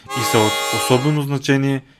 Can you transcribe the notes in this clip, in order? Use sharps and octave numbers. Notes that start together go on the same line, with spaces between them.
D#3 G#4 C#5